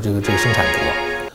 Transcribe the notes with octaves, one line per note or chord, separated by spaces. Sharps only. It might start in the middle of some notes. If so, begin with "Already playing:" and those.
B3 F4 G#4 C#5 G#5 A#5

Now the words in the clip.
这个这个生产国。